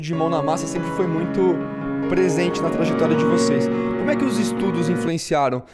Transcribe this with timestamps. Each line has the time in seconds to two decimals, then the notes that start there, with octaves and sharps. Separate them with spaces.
0.13 C#3 C#5
0.34 G#3
0.55 E3
0.75 E3 B4
0.97 G#3
1.18 C#3
1.39 C#3
1.61 C#3
1.81 C#3
2.02 G#3 A#4
2.18 G#4
2.23 G#3
2.35 F#4
2.44 C#3 C#4
2.51 D#4
2.66 F#3 A#3
2.82 A#3
2.87 A#2
2.97 B3
3.08 F#3 C#4
3.29 F#3
3.51 F#3
3.72 F#3
3.94 A#2
4.15 A#2
4.35 A#2
4.56 F#3 B3
4.78 A#2 A#3
4.88 B3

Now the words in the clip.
de mão na massa sempre foi muito presente na trajetória de vocês. Como é que os estudos influenciaram?